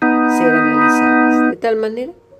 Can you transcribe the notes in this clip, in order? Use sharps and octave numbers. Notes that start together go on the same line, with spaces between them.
B3 D#4